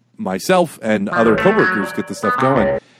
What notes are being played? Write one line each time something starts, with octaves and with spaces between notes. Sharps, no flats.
F3
A1
A3
F#3
D5
B3
C3
C#2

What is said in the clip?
myself and other coworkers get the stuff going,